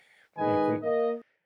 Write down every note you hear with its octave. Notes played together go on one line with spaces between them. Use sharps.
D#3 G#3 D#4 B4 D#5 G#5
A#3 D#5